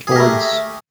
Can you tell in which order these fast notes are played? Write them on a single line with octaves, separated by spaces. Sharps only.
G#4 G4 A#4 A3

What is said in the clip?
towards